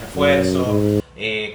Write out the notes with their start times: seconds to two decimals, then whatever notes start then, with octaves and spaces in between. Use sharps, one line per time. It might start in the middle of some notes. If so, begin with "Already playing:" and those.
0.15 F#2
0.66 G#2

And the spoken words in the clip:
refuerzos, eh,